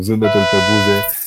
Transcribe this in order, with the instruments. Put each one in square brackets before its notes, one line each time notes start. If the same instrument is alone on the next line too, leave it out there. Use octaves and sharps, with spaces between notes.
[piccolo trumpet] B4 [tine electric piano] E5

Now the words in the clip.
zâmbetul pe buze